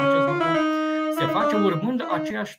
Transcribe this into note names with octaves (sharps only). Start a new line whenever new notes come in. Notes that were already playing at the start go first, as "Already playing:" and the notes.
Already playing: C#4
F4
E4
D#4
E4
D#4
D4
D#4
E4
D#4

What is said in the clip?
acest lucru se face urmând aceeași